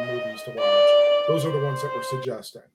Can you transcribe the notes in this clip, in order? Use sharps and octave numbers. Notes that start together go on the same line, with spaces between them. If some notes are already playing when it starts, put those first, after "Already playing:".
Already playing: D#5
D5
C5